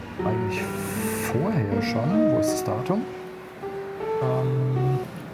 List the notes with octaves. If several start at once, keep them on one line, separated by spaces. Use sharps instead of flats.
F#3
G3
A3
A#3
D#4
F#4
G4
A4
F#4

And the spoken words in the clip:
eigentlich vorher schon, wo ist das Datum? Ähm,